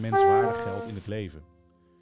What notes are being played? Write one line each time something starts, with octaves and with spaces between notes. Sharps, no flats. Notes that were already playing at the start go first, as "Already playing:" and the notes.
G4
A#3